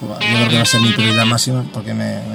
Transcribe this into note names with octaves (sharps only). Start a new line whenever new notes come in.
G#3
A3
D#3
C5
G#3
A3
D#5
A2